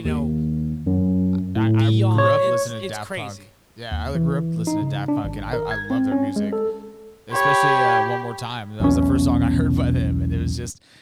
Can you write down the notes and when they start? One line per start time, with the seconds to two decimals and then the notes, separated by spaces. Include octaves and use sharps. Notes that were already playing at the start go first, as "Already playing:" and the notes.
0.05 D#2
0.87 F#2
1.56 A2
2.18 C#5
3.92 D#2
4.15 E3
4.67 D#4
4.81 C#3
5.08 D4
5.24 G#1
5.53 A#4
5.71 G#6
5.90 C4
6.12 C#4
6.36 G#3
6.53 A4
7.32 G4 C#5 B5
8.80 B1 E2 B2 C#4